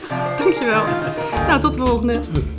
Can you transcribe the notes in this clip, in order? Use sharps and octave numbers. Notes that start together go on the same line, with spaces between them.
C3 F3 D5
C5
A#4
G#4
D#3 G#3
F4
D#4
A#4
D#3 G3 A#3 G#5